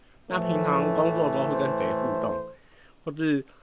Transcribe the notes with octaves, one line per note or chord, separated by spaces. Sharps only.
A2 E3 F3 A3
C5